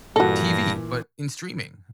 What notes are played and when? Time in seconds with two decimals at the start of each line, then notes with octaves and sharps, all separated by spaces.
0.16 G2 A#2 E3 F#4 A4 A#6